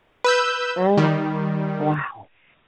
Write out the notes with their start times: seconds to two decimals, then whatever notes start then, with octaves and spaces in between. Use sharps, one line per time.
0.24 B4 E6 G6
0.97 D#3 G3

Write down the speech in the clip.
Mm. Wow.